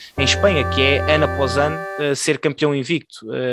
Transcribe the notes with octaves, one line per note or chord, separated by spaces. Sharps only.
F2 G4 D5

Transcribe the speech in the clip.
em Espanha, que é ano após ano uh, ser campeão invicto.